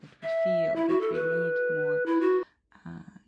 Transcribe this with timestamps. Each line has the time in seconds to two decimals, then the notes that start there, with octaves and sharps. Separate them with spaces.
0.23 E5
0.76 E4
0.89 F#4
1.01 A4
1.14 B4
2.06 E4
2.21 F#4